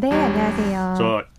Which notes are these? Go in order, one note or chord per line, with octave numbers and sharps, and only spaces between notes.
E2 G3 D4 G4 C#5